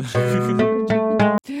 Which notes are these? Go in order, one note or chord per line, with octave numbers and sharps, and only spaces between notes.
B2
A3
A3
G#3